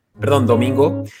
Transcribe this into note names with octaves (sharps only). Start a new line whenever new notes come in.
G#2
C#4 C#5